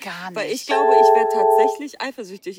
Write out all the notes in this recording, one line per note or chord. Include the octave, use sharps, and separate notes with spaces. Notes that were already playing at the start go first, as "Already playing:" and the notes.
G#4 A4 E5 G5 A5